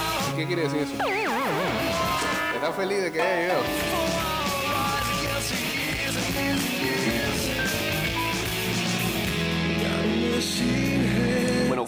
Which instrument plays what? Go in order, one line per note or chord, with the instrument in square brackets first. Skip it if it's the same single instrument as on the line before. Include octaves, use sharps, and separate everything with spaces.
[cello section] C#3
[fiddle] F#4
F4 C6
[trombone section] C#3 B3 D4 [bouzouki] G4 B4 F#5
[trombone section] B2 [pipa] F4 E5 [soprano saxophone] A5
[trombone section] D3 G3 [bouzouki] E4 G#4 [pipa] F#4 [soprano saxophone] D5
[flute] D6
[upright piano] C#4
G7
C3
A#2
D#1
C4
G6
G#1
C#7
B5
[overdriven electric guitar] A#2 [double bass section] F3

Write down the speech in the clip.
¿Y ¿qué quiere decir eso? está feliz de que haya llegado Bueno,